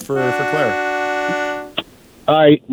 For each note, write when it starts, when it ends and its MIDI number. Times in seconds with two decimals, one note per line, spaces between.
0.14 1.72 62
0.14 1.72 66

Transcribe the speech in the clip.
for for Claire. Hi,